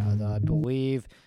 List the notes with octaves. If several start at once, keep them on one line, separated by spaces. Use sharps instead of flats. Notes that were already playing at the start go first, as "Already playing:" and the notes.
Already playing: G#2
D#3